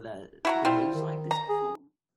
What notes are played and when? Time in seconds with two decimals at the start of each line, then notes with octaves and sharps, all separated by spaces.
0.45 E4 F#4 A#5
0.65 G3 C4 E4 F4
0.94 D#3
1.31 A#5
1.49 G#4